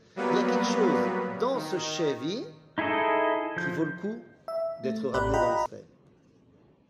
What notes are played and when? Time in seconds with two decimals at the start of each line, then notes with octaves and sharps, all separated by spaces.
0.16 F#3 G3 A#3 B3 B4
1.53 D#3
2.78 D#4 E4 G#4 A4 D#5
3.57 F3 G6
4.48 E5
4.84 A3
5.14 A1 G4 D5 B5 F#6
5.33 F4 D#5 F#5 G5 A#5 B5